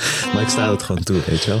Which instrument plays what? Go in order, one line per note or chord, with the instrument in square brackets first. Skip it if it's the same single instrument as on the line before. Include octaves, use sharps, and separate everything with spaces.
[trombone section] G#1 B3 [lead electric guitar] C4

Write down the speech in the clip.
maar ik sta het gewoon toe, weet je wel.